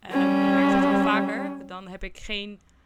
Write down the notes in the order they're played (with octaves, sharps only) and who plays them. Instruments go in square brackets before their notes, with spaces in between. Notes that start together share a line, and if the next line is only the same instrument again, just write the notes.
[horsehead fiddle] G3 C#4